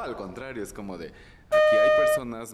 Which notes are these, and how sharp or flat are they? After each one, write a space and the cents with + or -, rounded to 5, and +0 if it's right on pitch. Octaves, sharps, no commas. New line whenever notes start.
D#5 -25